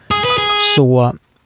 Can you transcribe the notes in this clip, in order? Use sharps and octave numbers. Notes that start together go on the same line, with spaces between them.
G#4 D#6
B4
D#6
G#4
D#6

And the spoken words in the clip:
så,